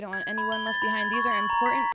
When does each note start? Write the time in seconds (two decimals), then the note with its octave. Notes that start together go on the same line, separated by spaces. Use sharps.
0.13 G#6
0.38 B5
0.52 G7
0.67 A6
0.82 B5
1.01 G#6
1.14 C#6
1.32 F#7
1.50 A#5
1.66 B6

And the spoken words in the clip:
don't want anyone left behind. These are important